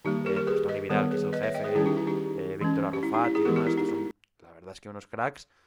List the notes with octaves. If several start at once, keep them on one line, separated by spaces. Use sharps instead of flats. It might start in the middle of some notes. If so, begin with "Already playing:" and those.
D#3 G3 A#3 D#4 G4
G4 A#4
G4 A#4
G#4 B4
B4 D#5
D#3 G3 B3 A#4 C#5
G#4 B4
B4 D#5
C#5 E5
D#5 G5
G#4 B4
D#3 G3 C#4 E4 G#4
D#4 G4
E4
D#4 G4
E3 G#3 C#4
G4
E4
D#4
E4
E4 G#4
E3 G#3 B3 G4 A#4
G4 A#4
E4
D#4
E4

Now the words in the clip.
eh, pues Tony Vidal, que es el jefe, eh, Víctor Arrufat y demás, que son, la verdad es que unos cracks.